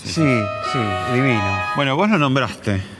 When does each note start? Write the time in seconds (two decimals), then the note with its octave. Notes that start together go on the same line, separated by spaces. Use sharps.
0.16 D#5 E5
0.64 F#4 D#5
1.29 G#5 B5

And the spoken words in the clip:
Sí, sí, divino. Bueno, vos lo nombraste.